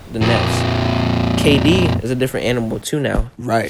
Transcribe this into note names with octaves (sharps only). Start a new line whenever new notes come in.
F2 A#2